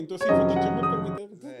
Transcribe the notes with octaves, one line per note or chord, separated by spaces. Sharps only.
C#5
F1 F2 D#3 F#3 C#4 D#5
F#5
D#6